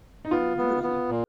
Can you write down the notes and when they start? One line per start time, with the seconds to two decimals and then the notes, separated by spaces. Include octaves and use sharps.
0.25 D#4
0.31 B3 F4
0.57 B3
0.83 B3
1.09 A#2